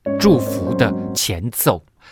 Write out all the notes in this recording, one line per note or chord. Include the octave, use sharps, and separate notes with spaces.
G#2 C#4 C#5
G#2 C4 C5
A#3 C#4 C#5
F#3 C4 C5
G#2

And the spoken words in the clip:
祝福的前奏，